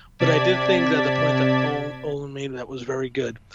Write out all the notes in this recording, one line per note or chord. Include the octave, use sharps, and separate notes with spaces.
C3 D5 A5 G#6 B6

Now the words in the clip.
But I did think that the point that Owen made that was very good